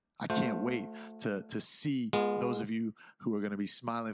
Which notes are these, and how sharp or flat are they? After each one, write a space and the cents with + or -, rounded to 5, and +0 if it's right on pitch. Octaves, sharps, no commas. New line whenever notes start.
A3 +0 F#4 -45 C5 +0
G#3 -10 B3 -35 F4 +20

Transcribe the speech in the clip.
I can't wait to, to see those of you who are going to be smiling